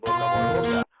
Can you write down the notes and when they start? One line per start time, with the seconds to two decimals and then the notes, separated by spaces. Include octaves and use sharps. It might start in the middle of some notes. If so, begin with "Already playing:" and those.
0.07 B2 F4 C6
0.19 F5
0.35 F#1 A#2 A#3
0.49 E2 A#4
0.65 A#3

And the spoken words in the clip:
boca por boca,